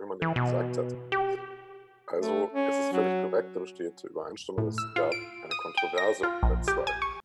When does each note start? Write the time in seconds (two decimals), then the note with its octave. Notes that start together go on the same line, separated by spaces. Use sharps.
0.22 E3
0.36 B2
1.12 G4
2.20 A3
2.53 C#4
2.93 F#3
4.58 A2
4.78 E6
4.96 F4
5.12 D7
5.51 D#6
5.77 G5
5.98 A#6
6.23 F4
6.43 A#1
6.68 G4
6.87 G#5
7.02 C#6